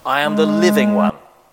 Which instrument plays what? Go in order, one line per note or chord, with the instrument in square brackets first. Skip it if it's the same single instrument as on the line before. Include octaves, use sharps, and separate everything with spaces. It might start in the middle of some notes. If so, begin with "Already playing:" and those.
[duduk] G#3